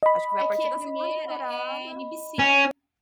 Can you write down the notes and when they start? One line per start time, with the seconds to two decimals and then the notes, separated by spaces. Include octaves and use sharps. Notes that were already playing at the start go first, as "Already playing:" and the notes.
0.03 D#5 B5
2.39 C#4